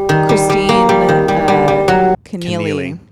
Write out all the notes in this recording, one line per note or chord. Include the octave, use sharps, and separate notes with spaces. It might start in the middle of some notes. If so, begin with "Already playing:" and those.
Already playing: G3
D#3
G3
G3
A#3
G3
D#3
G3
G3
G3
F#3